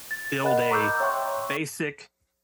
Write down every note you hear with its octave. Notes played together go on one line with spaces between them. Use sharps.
A6
A#4 D#5 F#5 B5 F#6
A#5 C#6 D6 E6 F#6 G6
C#5 E5 G5 C6 C#6 F#6